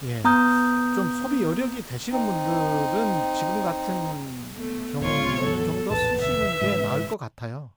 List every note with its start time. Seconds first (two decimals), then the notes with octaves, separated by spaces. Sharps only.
0.24 B3 A#5 D#6 G6
2.12 C4 D#4
4.56 A3 B3
5.01 D1 C#2 F4 C#5
5.41 E2 A2 F#3 A4
5.90 A#1 E2 A2 B4 A5
6.22 F1 D#2 E5
6.61 G#2 C#3 E3